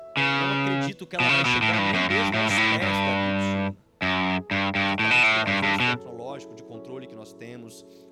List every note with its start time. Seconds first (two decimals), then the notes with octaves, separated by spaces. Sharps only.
0.17 C#3
1.20 B2
1.29 C#3
1.45 B2
1.62 A2
1.73 A2
1.78 G2
1.94 F#2
2.10 G2
2.34 A2
2.50 G2
2.57 A2
2.82 G2
4.02 F#2
4.51 G2
4.75 G2
4.99 A2
5.11 B2
5.23 A2
5.47 G2
5.63 G2
5.80 B2